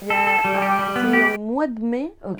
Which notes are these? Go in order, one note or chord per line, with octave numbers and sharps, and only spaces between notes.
A4
A4
G3
G4
G3
B3
G4